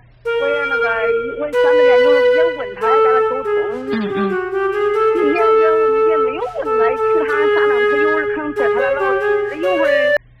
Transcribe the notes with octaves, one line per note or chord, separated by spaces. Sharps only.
A#4
B4
A4
G#4
G#4
G4
F#4
G4
G#4
A4
G#4
A4
A4
A4
A4
G#4
G#4
C#5
G4
G#4
C#5
D5